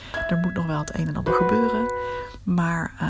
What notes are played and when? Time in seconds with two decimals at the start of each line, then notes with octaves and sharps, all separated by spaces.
0.14 E5 G#6
1.26 F#4 B4 C5